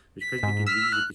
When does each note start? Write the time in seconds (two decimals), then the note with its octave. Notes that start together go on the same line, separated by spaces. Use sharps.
0.21 B6
0.43 G#2
0.67 E6 F6 B6
0.92 F#6